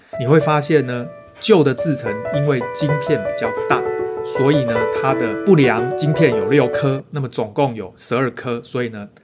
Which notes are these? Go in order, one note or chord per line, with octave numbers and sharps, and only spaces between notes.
E5
D5
D5
B4
E5
D5
B4
D5
B4
E5
D5
B4
A4
F#4
A4
F#4
A4
B4
D5
D5
B4
A4
A4
E4
F#4
F#4
D5
E5
B4
D5
A4
D5
D5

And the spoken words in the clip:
你会发现呢，旧的制程因为晶片比较大，所以呢，它的不良晶片有六颗，那么总共有十二颗，所以呢，